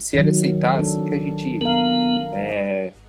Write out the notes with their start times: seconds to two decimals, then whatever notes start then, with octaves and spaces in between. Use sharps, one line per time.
0.15 D#3 F#3
0.75 D4 A4
1.61 B3 A#4 F5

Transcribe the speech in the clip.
se ele aceitar, assim que a gente é,